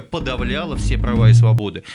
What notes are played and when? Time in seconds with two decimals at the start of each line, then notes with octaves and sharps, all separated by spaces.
0.20 D#4
0.38 G3
0.73 G#1 D#4
0.99 G2 A3
1.16 A#2